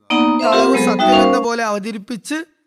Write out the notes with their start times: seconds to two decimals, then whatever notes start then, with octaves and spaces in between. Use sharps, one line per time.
0.10 A#3 B3 D#4 D5 F#5 A#5
0.39 C5 E5 F5 C6
0.52 C4 F4 G4 A#4 F#5
0.73 F#3 G#3 B3 G#4 A4 C5
0.99 G3 D#4 F#4 E5
1.12 C#4 A#4 C5 F5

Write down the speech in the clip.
കളവ് സത്യമെന്ന പോലെ അവതരിപ്പിച്ച്